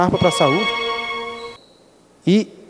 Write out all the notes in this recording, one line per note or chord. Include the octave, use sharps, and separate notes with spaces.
A#3 C#6